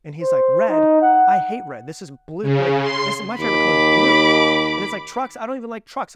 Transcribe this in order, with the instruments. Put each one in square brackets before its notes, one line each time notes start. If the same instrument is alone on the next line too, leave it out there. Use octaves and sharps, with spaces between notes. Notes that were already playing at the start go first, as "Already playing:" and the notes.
[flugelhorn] C5
D#4
F#5
[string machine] C#3
C6
[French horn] D#2 [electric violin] B5 D6